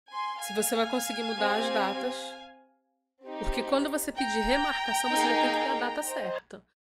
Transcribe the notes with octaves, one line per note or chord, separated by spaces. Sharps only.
G#5 C6
F5 G#5
C4 G4
C4 D#4 G4
G5 A#5
A#3 D#4 G#4
C5 D#5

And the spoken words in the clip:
se você vai conseguir mudar as datas, porque quando você pedir remarcação, você já tem que ter a data certa.